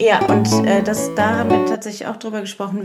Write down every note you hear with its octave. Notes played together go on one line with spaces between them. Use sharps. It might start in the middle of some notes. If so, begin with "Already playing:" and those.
G4
A2 D4 F#4
A3 C#4 E4
E2
E3 C#4
G2 D4
D4
F#3
D4 F#4